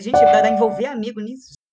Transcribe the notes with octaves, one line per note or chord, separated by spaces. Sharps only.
D5 F#5